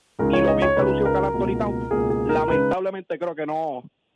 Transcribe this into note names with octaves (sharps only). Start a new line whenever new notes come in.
C#2 C#3 G#3 D#4 A#4
C#5
D#5
C#5
C#2 C#3 G#3 D#4 B4
A#4
C#2 B2 A#3
C#2 B2 A#3 G#4
G#4
A#4
C#3 G#3 D#4 B4